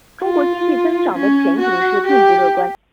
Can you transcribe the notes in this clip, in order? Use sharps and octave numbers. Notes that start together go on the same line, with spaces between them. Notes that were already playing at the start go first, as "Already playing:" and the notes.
F4
C#4
F#4
G4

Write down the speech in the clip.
中国经济增长的前景是并不乐观。